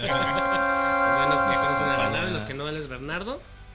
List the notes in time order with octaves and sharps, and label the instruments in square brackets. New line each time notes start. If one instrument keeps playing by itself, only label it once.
[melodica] C#4 C5 F5 G5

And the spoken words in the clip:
pues bueno, ya conocen a Bernardo, los que no, él es Bernardo,